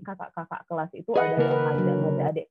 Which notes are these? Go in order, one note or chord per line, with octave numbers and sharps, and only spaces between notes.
G#4 B4 D#5 F#5
C#3 A#3 A#4
B4
D3 F#3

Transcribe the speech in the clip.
kakak-kakak kelas itu ada yang ngajak-ngajak adik